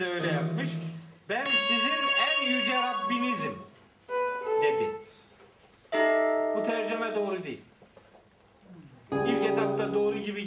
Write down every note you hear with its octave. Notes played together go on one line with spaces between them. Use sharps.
A1 A#2 D#3 C#6 D#6
C#5 F7
B4
A4
D#4 G4 A4 D#5 E5
C#2 G3 G#4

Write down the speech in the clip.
de öyle yapmış. Ben sizin en yüce Rabbinizim dedi. Bu tercüme doğru değil. İlk etapta doğru gibi